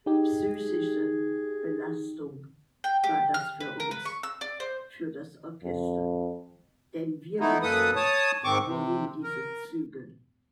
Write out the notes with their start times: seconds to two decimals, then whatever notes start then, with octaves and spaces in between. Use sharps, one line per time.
0.06 D#4 G4 G#4
2.84 G5
3.04 G4
3.34 F6
3.60 B4
3.80 A#4
3.91 B4
4.05 C#6
4.23 E6
4.41 D5
4.60 C5
5.64 F2
7.40 A3 B3 D#4 E4
7.62 F#2 A#3 A4 B4 D#6
7.96 C#5 A5 D#6
8.44 G#2 D#3 C4 C#6 D6
8.65 C3
9.23 A#4